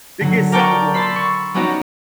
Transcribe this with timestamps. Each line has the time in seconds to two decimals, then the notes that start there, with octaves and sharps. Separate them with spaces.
0.21 D3 F#3
0.52 A#4 D5 G5 A5 C#6 G6
0.94 B5 C6 E6 A6
1.16 C#6
1.54 G3 B3 C#4 D#4 F#4 G4